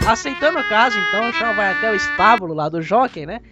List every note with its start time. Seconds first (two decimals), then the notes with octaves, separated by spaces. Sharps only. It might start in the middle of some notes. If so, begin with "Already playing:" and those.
Already playing: F#4
0.24 F4
0.40 F#4
0.56 G#4
0.89 G#4
1.21 G4
1.33 E4
1.43 D4
2.18 E4